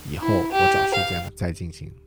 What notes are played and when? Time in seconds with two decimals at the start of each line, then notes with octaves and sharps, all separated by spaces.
0.21 E4
0.52 G4
0.94 F5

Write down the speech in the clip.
以后我找时间呢再进行